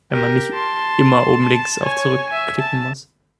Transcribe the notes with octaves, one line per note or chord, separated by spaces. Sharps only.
G4 A#4
A5 C6
A5
C#5 G#5
E5 G#5
A5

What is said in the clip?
wenn man nicht immer oben links auf zurückklicken muss,